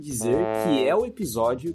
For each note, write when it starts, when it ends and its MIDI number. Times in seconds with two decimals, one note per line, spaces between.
0.22 0.94 45